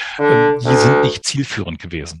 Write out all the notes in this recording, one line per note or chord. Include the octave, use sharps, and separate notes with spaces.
D3
D2